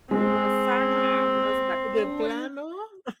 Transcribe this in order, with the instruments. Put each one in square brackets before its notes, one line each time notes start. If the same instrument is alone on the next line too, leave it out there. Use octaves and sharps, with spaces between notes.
[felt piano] G#3 [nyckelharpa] C4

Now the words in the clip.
no es sano, ah, no está cool. ¿De plano?